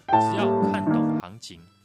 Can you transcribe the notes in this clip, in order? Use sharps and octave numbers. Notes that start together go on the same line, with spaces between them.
G5
A2 A5
G3 A#3
G2
D#3 A#3